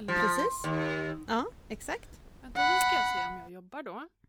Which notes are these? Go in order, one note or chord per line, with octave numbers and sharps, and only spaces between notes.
F3
D#2
F#5 B5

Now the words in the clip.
precis. Ja, exakt. Vänta så ska jag se om jag jobbar då.